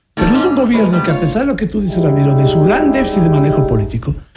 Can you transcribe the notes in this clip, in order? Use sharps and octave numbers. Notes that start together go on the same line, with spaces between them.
D#3 G3 A#3 A4
G#2 D3 C#4
D2 A#2 G#3 B4
G3 B3
F4 C5 C#5
G3 G#3 D#4 E4 G4 G#4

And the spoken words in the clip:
Pero es un gobierno que a pesar de lo que tú dices, Ramiro, de su gran déficit de manejo político,